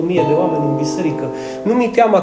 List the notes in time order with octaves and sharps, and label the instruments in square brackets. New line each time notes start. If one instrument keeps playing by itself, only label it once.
[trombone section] C3 [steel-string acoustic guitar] D#4 A4 A5